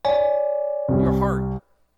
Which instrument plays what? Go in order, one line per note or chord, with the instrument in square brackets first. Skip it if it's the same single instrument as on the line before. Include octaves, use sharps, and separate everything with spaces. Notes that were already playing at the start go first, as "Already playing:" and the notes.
[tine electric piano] C#5 D5 G#5
[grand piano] C2 G3